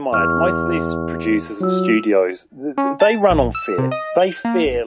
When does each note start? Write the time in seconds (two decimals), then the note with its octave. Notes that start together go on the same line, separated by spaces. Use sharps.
0.13 E2 C#6 F6
1.60 F#3 F4 E6
2.78 C#4
3.00 A5
3.30 A#1
3.55 E6
3.78 C3
3.91 D#5
4.20 G6
4.45 A#3
4.65 G#1